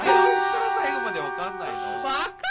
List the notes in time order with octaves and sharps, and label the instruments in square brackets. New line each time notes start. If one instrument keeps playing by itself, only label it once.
[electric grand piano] F#4 G4 A#5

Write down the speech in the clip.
最初から最後までわかんないの。わか